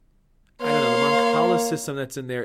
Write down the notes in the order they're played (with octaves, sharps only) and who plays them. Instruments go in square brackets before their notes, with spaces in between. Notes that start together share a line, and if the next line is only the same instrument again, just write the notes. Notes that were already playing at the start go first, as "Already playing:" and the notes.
[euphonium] A#3 [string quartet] C#5 F5 C6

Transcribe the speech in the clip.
I don't know the Mancala system that's in there.